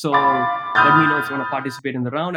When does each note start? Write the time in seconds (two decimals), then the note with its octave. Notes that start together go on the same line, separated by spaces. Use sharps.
0.12 F5 B5 D6 A6
0.75 B5 D#6 F6 G6 A6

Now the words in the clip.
So let me know if you want to participate in the round.